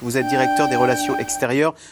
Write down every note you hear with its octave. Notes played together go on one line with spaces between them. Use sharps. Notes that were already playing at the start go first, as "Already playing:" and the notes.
D4 G5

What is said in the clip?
Vous êtes directeur des relations extérieures